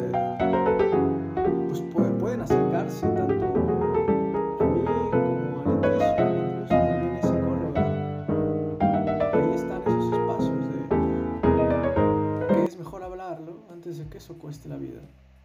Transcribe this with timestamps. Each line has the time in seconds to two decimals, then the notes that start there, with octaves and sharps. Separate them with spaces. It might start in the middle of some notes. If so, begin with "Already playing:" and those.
Already playing: B2 F#3 B3
0.13 F5 G5
0.39 C#3 F#3 A#3 E5 F#5
0.53 A#4 C5
0.66 A4 B4
0.79 G4 A4
0.92 F#2 C#3 E3 F#4 G#4
1.37 F#4
1.45 C#3 F3 A#3 G4
1.97 A#2 G3 C4
2.50 C3 D#3 F#3 F#4 G#4
3.03 G#2 F3 A3 F#4
3.16 F#4
3.29 G4
3.42 F#4
3.55 E2 B2 F#3 A3 G4
3.68 F#4 G#4
3.81 G#4 A#4
3.94 G4 A4
4.08 C#3 E3 G3 G4 A4
4.34 G#4 A#4
4.60 E2 B2 G#3 C4 G4 A4
4.86 G#4 A#4
5.12 C3 F3 A#3 A4 B4
5.65 G2 E3 A3 C4
5.83 B4 C#5
6.00 D#5 F5
6.18 C3 F3 G#3 C4 E5 F#5
6.70 E2 C3 F3 D#5 F5
7.23 F2 C3 E3 G#3 C4
7.75 G2 D3 G3 E5 F#5
8.28 G2 D#3 G#3
8.80 G2 D#3 G3 A#3 F5 G5
8.93 E5 F#5
9.07 E5 F#5
9.20 D5 E5
9.33 C#3 F3 A#3 A4 B4
9.86 A#2 F3 A#3 G#4 A#4
10.12 G#4 A#4
10.38 C3 E3 G#3 C4
10.91 E2 C#3 E3 A3 G4 A4
11.43 E2 C3 E3 G#3 G#4 A#4
11.57 D#5
11.70 D5
11.83 C#5
11.96 G#2 D#3 G#3 A#4 C5
12.41 B4
12.49 D#3 G3 A#3 A#4 C5